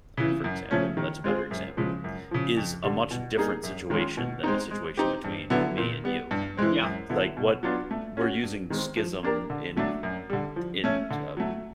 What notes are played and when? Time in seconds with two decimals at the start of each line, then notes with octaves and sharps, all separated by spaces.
0.17 C#3 E3
0.44 F#2
0.71 C#3 F3 A3 C#4
0.97 D#3
1.24 G#3 C4 F4 G#4
1.51 F#2
1.77 C#3 F3 G#3
2.04 F#2
2.31 C#3 F3
2.57 F2
2.83 D3 G3
3.11 B2
3.38 G3 A#3 D#4 G#4
3.63 F#2
3.90 D#3 G#3 C#4 F4
4.17 B2
4.43 G#3 C4 D#4
4.71 G#3
4.97 C4 D#4 G4
5.24 G2
5.50 D3 F#3 B3 E4
5.78 A#2
6.04 G3 B3
6.31 G2
6.57 E3 G#3 C4
6.83 F#2
7.10 D3 F#3 B3 E4
7.37 B2
7.63 F#3 B3 D4 F4
7.91 A3
8.17 C#4 F#4
8.43 G2
8.70 D#3 G#3 C4
8.97 F3
9.23 A#3 D4 G4 A#4
9.50 D3
9.77 F#3 A3 D4
10.03 F#2
10.30 D3 G3
10.56 F3
10.84 A3 C#4
11.10 D3
11.37 F#3 A3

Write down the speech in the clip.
uh, for Mhm. example, that's a better example, is a much different situation than the situation between me and you. Yeah. It's like what we're using schism in in uh,